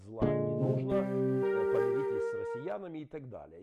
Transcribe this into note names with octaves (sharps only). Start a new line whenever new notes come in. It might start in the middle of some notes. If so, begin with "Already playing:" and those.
A#2 D3 G#3
C3
G3 G4
A#4